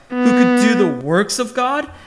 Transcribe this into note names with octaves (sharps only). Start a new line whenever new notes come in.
B3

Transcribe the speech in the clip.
who could do the works of God